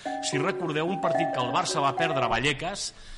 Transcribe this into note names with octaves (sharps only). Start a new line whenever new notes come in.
C#4 D#5 F#5
F#4
C#5
C#4
E5
C#4 D#5 F#5
C#5
C#4
C#5
F#4 C#5
G#5
F#4 F#5
E5